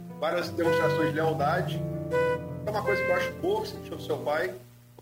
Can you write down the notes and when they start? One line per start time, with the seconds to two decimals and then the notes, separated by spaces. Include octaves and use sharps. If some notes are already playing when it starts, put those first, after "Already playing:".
Already playing: F3 A3
0.10 B3
0.28 E4
0.46 G2
0.64 D3 B4
0.83 D3
1.00 D3
1.19 D3
1.38 F2
1.56 E3
1.74 F2
1.93 D4
2.11 C3 B4
2.29 B3
2.48 C3
2.66 C3
2.84 D4 C5
3.03 A3
3.20 D4
3.39 G4
3.58 D4
3.75 G4
3.94 B2
4.12 B3